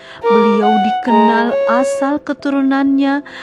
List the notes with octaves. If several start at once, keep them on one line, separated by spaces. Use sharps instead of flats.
A#4 D6
F#5
G#3 A#5
C#5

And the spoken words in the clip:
Beliau dikenal asal keturunannya